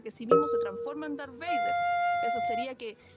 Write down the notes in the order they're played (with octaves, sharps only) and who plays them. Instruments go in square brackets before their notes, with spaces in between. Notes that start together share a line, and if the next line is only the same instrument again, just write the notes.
[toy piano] A#4
[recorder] F5